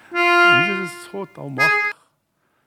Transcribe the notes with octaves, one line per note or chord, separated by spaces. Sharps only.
F4
G#4